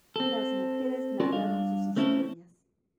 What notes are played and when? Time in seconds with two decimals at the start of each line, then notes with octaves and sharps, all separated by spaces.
0.16 C4 A4
1.20 C#4 F4 F#4 A4 A#4 D5
1.32 G2 D4 F5
1.96 A3 C4 C#4 E4 A4